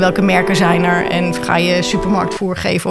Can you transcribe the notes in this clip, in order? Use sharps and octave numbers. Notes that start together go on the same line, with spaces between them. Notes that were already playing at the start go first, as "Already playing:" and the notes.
Already playing: A2 E3 B3 D4 G4
F#3 A3 E4 G4
E3 G3 B3
F#3 A3 E4 G4